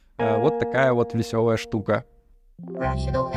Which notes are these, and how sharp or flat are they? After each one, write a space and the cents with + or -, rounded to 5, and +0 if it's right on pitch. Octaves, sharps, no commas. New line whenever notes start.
A#3 +10 G#5 +0